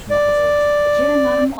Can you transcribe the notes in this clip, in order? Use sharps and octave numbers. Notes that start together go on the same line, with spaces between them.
D5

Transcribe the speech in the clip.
shundan xursandman kelinlarimni